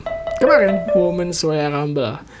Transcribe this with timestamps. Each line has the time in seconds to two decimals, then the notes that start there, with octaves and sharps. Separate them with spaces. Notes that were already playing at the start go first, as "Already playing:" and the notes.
0.06 E5
0.27 E5
0.41 C5
0.47 D5
0.69 E5
0.88 D5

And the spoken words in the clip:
kemarin Women's Royal Rumble